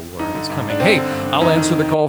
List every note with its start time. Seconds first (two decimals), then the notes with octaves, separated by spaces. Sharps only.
0.19 G2 D#4
0.35 D3
0.50 G2
0.65 D3 D4
0.80 G2 C4
0.96 D3
1.11 G2
1.26 D3
1.41 F2 D#4
1.57 D#3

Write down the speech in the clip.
war is coming. Hey, I'll answer the call